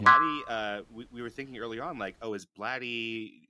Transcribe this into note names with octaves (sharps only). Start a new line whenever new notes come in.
C6 D6 E6 F#6 G#6 B6